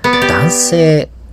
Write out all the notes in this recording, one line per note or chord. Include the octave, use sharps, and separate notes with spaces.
B3
D5
G4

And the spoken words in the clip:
男性